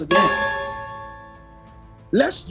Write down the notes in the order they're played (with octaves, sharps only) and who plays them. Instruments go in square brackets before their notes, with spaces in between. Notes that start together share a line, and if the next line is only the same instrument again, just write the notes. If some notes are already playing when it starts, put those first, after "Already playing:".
[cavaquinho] C#5 A5